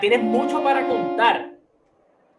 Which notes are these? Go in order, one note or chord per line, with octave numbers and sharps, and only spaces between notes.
C#4 D4 F4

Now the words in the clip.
tienes mucho para contar,